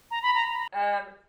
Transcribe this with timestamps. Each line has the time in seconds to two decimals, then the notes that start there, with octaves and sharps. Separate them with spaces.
0.11 A#5
0.23 B5
0.35 A#5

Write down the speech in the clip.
Ähm,